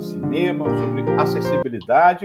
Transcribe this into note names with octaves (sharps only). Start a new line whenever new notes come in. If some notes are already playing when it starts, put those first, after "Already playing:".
Already playing: D3 F3 G#3
D3
A#2 G4 A#4
F3 G4 A#4
C5